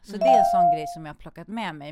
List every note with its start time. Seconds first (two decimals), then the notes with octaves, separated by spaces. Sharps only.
0.21 E5
0.28 G5
0.34 F5